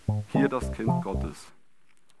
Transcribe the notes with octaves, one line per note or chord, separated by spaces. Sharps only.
G#2
D#3 G#3 C#4
C2
C3 F3
C2